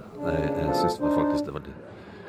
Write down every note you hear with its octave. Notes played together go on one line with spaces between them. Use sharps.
C#3 D4
B2 F3 A4
D4 D#4 C5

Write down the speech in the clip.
Jeg, jeg syns faktisk det er veldig